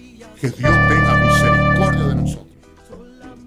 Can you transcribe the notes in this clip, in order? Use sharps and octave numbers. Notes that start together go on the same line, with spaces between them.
D1 D5